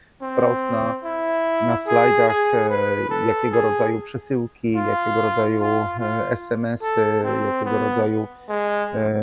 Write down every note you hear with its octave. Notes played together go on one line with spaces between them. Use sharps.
C4
E4
G#4
G#4
B4
A4
G#4
F4
F4
F4
A4
C4
B3
G#3